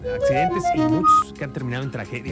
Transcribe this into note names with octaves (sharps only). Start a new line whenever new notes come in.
B4
C#5
F#5
F4
F5
D#4
D#4
D#6